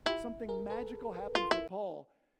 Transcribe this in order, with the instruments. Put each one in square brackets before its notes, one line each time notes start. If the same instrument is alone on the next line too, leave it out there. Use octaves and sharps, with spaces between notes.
[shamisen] E4 [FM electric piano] F4 G4
[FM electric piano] G#4 A#4
A4 B4
[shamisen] F4
E4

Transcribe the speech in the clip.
something magical happened for Paul.